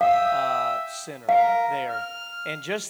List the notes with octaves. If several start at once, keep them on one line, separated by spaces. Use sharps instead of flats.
E5 F5 G5 D#6
A#4 F5
F6